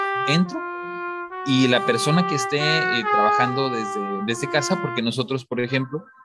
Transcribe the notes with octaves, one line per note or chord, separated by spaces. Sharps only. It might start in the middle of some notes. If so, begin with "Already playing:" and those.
Already playing: G4
F4
F#4
G4
F#4
G#4
G4
F4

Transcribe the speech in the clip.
entro y la persona que esté eh, trabajando desde, desde casa, porque nosotros, por ejemplo,